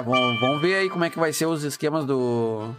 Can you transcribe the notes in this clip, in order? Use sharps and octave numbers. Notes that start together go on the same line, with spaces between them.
D6 D7 F#7 G7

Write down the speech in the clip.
Vamos, vamos ver aí como é que vai ser os esquemas do.